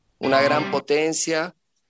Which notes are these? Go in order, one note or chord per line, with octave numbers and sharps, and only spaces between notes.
C3
A#2 C6
C3
G3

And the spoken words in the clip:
una gran potencia,